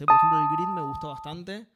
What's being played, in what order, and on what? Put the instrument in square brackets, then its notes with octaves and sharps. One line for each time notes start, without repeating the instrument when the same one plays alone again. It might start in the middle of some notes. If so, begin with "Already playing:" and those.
[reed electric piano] A5 D#6